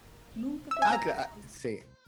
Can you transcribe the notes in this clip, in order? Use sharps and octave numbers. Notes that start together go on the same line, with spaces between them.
E6
E5
G#5
E6
A#5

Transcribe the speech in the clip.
nunca fue Ah, tema, claro, al, sí.